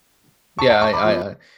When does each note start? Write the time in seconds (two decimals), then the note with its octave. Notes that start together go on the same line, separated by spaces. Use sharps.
0.59 A5 C#6
0.70 F#5 A5
0.82 A5 C#6
0.93 B5 D6
1.05 F3 B3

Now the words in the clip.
yeah, I, I,